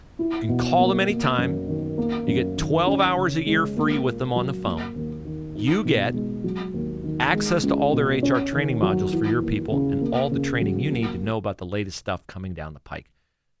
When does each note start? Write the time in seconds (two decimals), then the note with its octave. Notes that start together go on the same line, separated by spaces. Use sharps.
0.19 E4
0.49 B2
0.79 A#3
1.08 A#3
1.38 F#2
1.68 D#3
1.98 A#3
2.28 F#2
2.57 D#3
2.87 C#4
3.17 C#3
3.46 G#3
3.77 A#3
4.06 A#2
4.36 F#3
4.66 A#3
4.96 D#2
5.25 D#3
5.55 D#4
5.85 B2
6.14 G#3
6.44 F#3
6.74 D#2
7.04 D#3
7.33 G#3
7.63 C#2
7.93 B2
8.23 C#4
8.53 D#3
8.82 F#3
9.12 E3
9.42 D#2
9.72 C#3
10.01 A#3
10.32 C#3
10.61 F#3
10.91 A#3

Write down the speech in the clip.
You can call them anytime. You get 12 hours a year free with them on the phone. You get access to all their HR training modules for your people and all the training you need to know about the latest stuff coming down the pike.